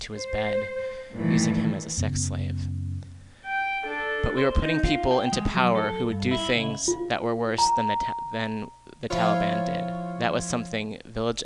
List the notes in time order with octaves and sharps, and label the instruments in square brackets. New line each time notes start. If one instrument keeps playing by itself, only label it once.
[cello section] C5
G2 A#2 D#3 E3 A3
[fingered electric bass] F#2 C#3 B3
[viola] G5
D4 A4
[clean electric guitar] C5
D#4
F4
G5
G#3
F#3
A4
G2
E4
C#2
[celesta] F4
A#5
[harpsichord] F3 E4 [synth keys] F4 C#5